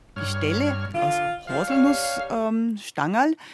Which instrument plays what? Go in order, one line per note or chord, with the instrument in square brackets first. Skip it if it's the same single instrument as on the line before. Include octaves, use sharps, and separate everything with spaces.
[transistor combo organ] G2 C#5 F6
[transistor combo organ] D3 [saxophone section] F4
[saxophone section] F3 G3 [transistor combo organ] F5
[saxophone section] G2 G3 C#5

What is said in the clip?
Gestelle aus Haselnussstangerl, ähm,